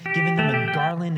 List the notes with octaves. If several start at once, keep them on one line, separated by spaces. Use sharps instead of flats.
G4
A3
G4
G5